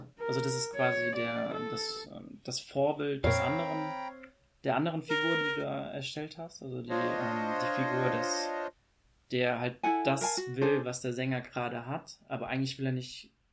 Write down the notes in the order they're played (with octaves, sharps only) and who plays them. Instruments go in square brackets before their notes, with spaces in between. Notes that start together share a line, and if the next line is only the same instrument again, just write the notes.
[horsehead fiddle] A#4
C#5
D5
A4
[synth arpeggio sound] F2 A#2 [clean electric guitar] C4 F5 [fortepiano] C#5 [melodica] G5 A#5 B5
[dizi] A#4
[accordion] D4 F4 C5 C#5 D#5
[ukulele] E4 A4 F#5 G#5
A#4 F5 G#5 A5
F#4
D4 G#4 A4 C5